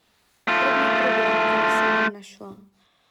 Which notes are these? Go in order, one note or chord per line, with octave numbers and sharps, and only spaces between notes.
A3 F4